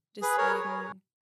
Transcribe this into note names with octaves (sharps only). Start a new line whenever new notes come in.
G#4 B4
A#4 C#5